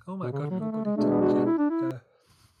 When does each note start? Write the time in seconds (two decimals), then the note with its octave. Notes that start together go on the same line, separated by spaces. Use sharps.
0.23 B2
0.32 C#3
0.41 D3
0.50 F#3
0.60 A3
0.71 A3
0.85 G#3
0.96 B2 G#3 A3 D4
1.09 B3
1.21 F#4
1.33 F#4
1.46 E4
1.58 D4
1.70 E4